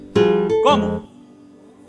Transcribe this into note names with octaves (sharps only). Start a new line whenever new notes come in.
F3 G3 C4 F4 F#4 G#4
A4
F2 G#3